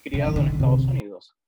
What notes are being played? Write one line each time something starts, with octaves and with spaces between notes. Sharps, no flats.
C#3
D#3
D3
C3